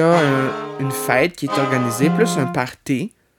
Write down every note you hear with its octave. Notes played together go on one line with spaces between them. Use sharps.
D3 G#3 A#3
A3
C4
G#2 G3 D4 D#5
F3 F4